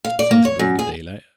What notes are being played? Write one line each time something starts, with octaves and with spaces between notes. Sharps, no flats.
F5
D5
A#3
C#5
F#2
G#4